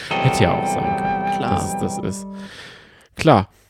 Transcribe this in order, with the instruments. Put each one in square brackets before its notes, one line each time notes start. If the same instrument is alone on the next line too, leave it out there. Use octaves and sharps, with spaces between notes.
[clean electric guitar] E2 C3 F#3 [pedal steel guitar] G3 A4 D#5 [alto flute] G5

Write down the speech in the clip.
Hätte ja auch sein können, Klar. dass es das ist. Klar.